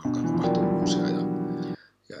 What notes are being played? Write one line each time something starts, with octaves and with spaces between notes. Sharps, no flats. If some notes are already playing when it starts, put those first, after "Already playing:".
B2 D4
E3
F3
F#3 F4 A#4 D5 G5
G3
F#3 D4